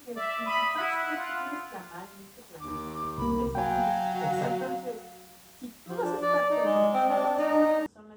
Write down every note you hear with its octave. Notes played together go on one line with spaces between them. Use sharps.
D5 E5
B5 D#6
E4 F#5
F4
D#2 D6
C2 A#3 B5
F#3 F5 G5 G#5
F3
D4
D5
D#4
G#3
C4
D4
D#4